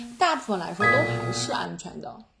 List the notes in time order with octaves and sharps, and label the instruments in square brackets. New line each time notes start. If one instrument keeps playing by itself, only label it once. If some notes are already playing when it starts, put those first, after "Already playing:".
[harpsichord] B1 A#2 [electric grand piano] D#6 G#6 B6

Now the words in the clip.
大部分来说都还是安全的。